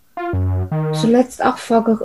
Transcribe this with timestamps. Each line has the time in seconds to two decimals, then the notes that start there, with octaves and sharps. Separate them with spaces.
0.17 F4
0.33 F#2
0.72 D#3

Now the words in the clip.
zuletzt auch vor